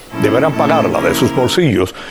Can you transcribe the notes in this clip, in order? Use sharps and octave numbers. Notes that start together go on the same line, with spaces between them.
A#2 F3 C#4 E4 A4
A#2 A3 C#4 E4 A4
C#3 F3 A#3 E4 A#4